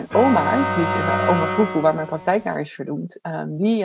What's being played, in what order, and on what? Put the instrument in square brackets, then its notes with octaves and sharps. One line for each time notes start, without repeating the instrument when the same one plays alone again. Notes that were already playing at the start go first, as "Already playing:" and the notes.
[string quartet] G2 [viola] F#3 [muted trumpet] D#4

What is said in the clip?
Mijn oma, die is, eh, oma Vroevoe, waar mijn praktijk naar is vernoemd, ehm, die